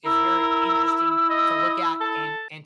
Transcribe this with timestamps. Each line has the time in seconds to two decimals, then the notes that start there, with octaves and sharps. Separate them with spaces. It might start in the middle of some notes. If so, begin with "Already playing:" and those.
0.05 E4 A#4 E6
1.29 D#5
2.00 A4